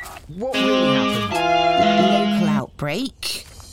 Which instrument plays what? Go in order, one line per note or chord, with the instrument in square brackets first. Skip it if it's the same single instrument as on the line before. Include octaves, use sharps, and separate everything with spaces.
[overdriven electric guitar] G#3 [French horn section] C4 [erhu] D6
[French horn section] E3 F4 [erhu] F5 [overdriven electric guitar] G#5 A5
[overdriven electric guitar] G#3